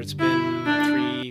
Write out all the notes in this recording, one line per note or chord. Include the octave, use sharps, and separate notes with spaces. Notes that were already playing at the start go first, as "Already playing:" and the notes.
Already playing: G2 D3 G3
E4
D4